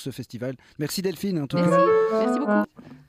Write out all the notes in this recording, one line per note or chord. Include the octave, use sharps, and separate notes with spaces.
F3
C#5
A4
A3
B3
G#3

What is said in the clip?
ce festival. Merci Delphine, en tout Merci. Merci beaucoup. cas.